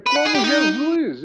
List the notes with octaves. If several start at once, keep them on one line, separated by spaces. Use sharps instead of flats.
B4
F#5
G#4
G4
D#4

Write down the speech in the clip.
como Jesus,